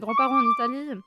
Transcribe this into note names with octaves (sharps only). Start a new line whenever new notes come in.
C#6
D6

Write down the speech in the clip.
grands-parents en Italie.